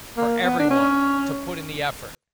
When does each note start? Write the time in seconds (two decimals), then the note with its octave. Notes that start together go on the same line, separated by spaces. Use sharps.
0.17 A#3
0.44 B3
0.60 D4
0.70 C#4